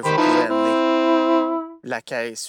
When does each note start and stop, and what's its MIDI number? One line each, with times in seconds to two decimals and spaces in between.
0.05 0.14 51
0.05 0.15 67
0.05 0.15 72
0.05 0.15 83
0.17 0.41 53
0.17 0.40 63
0.17 0.41 64
0.17 0.41 71
0.50 1.55 60
0.50 1.75 64